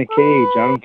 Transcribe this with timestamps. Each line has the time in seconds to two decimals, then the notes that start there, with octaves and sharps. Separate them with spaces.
0.10 A4
0.18 B4